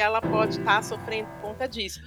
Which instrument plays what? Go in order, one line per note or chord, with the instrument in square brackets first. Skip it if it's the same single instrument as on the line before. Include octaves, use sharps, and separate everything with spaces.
[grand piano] A1 C3 E3 F3 G3